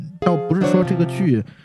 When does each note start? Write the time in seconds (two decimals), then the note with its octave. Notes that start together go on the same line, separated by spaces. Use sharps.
0.22 F3 G#4 F5
0.61 E3 F#3 D4 F#4 C5 C#5
0.82 C3 F3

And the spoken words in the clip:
倒不是说这个剧